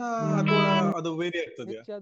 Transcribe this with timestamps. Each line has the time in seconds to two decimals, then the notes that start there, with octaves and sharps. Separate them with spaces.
0.18 D#3 G3
0.49 E4